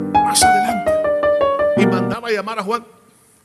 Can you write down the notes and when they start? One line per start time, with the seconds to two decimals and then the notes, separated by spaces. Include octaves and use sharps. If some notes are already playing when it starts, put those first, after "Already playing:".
Already playing: G2 D#3 G3 B3
0.15 G#5
0.42 F#5
0.68 F5
0.86 D#5
1.04 D5
1.23 D5
1.41 C#5
1.59 D5
1.77 B2 G3 A#3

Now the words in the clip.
más adelante. Y mandaba llamar a Juan,